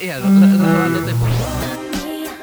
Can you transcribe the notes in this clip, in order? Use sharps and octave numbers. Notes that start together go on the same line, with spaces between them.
G3
E3
A#2
B2